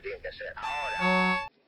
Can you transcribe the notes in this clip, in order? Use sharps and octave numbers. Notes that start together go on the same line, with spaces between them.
A5
F#3 C#5